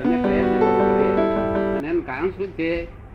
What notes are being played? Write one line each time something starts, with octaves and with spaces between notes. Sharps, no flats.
B3
G3
F#4
A4
G3
A4
E4
G3
G3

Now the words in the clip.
એમને પ્રયત્ન કરવો પડે. અને એનું કારણ શું છે